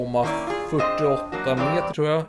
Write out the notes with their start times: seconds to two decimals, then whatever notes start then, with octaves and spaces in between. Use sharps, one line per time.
0.23 D#3 F#3 A#3 C#4 E4 D5
0.47 F4 G#4
0.78 C4 D4 C5 D#5
1.32 F#3 A#3 D4 F#4
1.57 E2 G2 C4 G4 D5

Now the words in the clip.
2,48 meter tror jag.